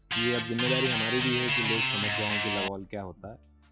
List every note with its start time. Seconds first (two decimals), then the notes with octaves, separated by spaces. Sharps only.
0.12 F3
0.59 F3
0.67 D#3
0.85 F3
0.94 D#3
1.22 D#3
1.48 C#3
1.65 C#3
1.75 C3
2.03 G#2
2.30 G#2